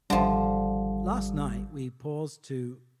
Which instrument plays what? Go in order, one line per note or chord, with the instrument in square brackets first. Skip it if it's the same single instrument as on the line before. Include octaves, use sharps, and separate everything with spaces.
[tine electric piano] G#1 G3 [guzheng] D3 F3